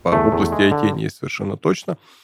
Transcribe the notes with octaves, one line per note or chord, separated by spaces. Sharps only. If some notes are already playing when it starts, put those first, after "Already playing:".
E2 A3
E2
G#3
D3